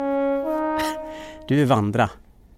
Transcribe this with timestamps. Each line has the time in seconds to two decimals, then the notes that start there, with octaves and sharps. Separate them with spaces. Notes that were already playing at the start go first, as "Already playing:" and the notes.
Already playing: C#4
0.45 D#4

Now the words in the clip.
Du är vandra.